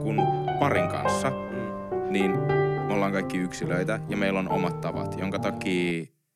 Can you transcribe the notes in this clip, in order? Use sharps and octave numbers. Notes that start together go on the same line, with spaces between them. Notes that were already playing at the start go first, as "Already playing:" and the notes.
Already playing: D3
F#3 G5
F#5
G2
D#5
G3 C5
G3
F#3 F#4
G4
D3
G4
C4 G4
C4
D#3
D#2
D#3 A4
G2
A#2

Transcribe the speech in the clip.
kun parin kanssa, Mm. niin me ollaan kaikki yksilöitä ja meillä on omat tavat, jonka takia